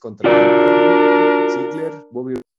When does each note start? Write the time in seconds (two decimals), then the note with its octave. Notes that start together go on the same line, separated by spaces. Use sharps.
0.24 D4 F4 F#4 A#4 D5